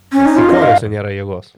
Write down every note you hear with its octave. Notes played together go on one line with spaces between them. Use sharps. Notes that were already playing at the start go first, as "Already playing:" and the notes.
C#4
D#4
F4
D#5
F5